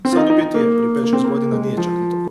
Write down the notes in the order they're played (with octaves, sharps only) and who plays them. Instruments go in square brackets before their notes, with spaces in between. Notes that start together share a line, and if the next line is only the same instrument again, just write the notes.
[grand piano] C4
F4
D#4
D#4
D#4
A#3
A#3
C4
A#3
G#3
F3